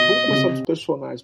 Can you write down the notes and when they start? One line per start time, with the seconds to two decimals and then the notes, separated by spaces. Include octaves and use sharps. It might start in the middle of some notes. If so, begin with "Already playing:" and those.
Already playing: B2 D#5
0.28 C#3
0.35 C3